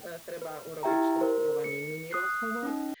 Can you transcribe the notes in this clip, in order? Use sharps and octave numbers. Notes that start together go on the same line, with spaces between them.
B4
E4 F4 G4 E5 G5 A#5
A#4 C5
C#7
D#6 F#6 C7
C#4 D#4